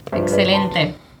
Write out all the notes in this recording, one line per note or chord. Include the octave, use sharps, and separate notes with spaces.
G2 F3 C5 E5
B4 D5
A5 C6